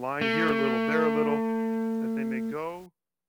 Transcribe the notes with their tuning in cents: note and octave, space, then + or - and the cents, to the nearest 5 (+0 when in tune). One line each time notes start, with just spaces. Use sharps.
A3 +40